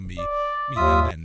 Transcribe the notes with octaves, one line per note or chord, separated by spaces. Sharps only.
D5
D#2 F4 E5 D#6